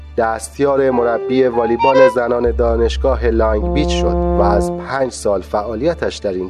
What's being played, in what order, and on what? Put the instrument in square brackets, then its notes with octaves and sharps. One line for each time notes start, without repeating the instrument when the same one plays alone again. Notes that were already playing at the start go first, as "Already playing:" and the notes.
[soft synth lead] G4
G#5
[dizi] A#5 [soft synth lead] D7
[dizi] C5 [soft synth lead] B5
[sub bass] C2
[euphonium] F3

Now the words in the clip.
دستیار مربی والیبال زنان دانشگاه لانگ بیچ شد و از پنج سال فعالیتش در این